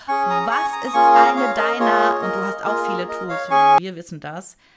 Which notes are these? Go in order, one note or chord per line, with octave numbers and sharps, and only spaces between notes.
C#4 G#4 G#5 C#6
A#5 D#6
G#5 C#6
A#5 D#6
D#6
A#3 C#4 F4 G#4 G#5 C#6
F5 A#5
C#5 F5
A#4 D#5
A#3 F4 G#4 C#5
A#4 D#5
A#3 F4 G#4 A#4
A#4
A#4 D#5
C#5 F5
C#4 G#4 G#5 C#6